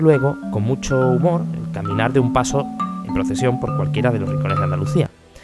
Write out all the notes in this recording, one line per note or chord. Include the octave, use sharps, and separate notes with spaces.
C#4 F6
G3
A#3
F6
E3 E6
A#3
E3
E6
C4 D#6
C4
A3
F#3 D6
C4
A3
D3
B3
D3
E6
D3 D#6
D3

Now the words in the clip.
luego, con mucho humor, el caminar de un paso en procesión por cualquiera de los rincones de Andalucía.